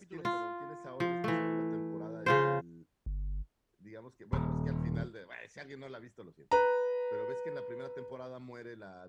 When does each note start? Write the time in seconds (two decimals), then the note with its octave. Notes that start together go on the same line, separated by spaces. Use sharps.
0.25 F4
1.00 F3
1.24 E3 A3
2.26 C#3 F4 C5
3.06 G1
4.32 D#1
6.51 B4 A#5